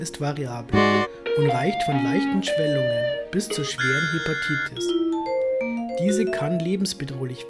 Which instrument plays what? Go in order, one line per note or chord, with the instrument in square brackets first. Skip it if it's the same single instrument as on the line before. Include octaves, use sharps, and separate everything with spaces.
[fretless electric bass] G#2 G#3 [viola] F#4 C6 [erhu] D5
[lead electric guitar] A#4
F5
C#4
D5
G#4
[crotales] F6 F#6 G#6 A6 C7
[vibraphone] F4
E4
A5
C5
A#3
F5
C5
F#4
E5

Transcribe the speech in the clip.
ist variabel und reicht von leichten Schwellungen bis zur schweren Hepatitis. Diese kann lebensbedrohlich